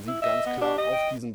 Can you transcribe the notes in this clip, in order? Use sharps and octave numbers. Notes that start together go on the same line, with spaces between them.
E4
D#5 E5
B3
D4 G4
D#5
G5